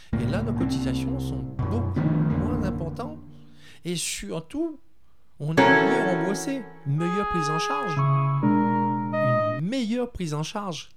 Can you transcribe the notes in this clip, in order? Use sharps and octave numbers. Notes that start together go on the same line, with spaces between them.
C#2 A2 A#3
C2 C4
F#2 B2
D2 D#3 F3 B3
A1 F2 D3 A#3
E3 C4 C#4 F#4 A4 A#4
G#4
C#3 E4 C#6
B2 G#3 D4 A#4
D#5